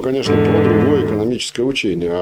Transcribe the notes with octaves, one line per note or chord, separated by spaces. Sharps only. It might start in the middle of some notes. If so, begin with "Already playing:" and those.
E2 G#2 D3